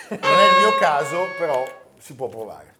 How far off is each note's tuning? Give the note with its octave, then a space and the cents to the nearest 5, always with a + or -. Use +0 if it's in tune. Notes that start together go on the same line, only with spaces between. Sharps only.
C#5 -35
C#5 +5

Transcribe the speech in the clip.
Non è il mio caso, però si può provare.